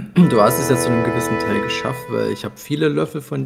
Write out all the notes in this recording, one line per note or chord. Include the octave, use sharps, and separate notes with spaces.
E2 A4 B4